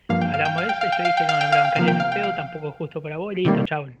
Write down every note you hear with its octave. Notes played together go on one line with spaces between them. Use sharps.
G2 F3 A#3 F5
G5
F5
G5
F5
G5
F5
G5
F5
G5
F5
G5
F5
G5
C3 F3 A#3 F5
G5
F5
G5
F5
C3 D#3 G3 A#3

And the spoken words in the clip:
hablamos de eso y yo dije, no, no me la bancaría en pedo, tampoco es justo para vos, y listo, chao.